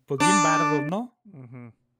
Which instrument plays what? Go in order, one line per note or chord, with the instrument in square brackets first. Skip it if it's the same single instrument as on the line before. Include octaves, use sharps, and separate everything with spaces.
[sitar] D4 [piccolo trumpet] D6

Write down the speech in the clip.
pues bien bardos, ¿no?